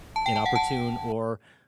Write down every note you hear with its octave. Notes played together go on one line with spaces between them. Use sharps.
A5
G5
A5
F#5
A5